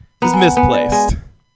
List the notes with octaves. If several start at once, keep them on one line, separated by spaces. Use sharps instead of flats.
B3 A#5
G#5
F#5
B3 G#5
D5
G#3 G#5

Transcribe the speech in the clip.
just misplaced.